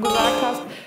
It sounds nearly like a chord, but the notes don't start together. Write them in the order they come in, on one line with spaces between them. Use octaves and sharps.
G#4 C#5 F4 D4 C5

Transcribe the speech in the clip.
gesagt hast.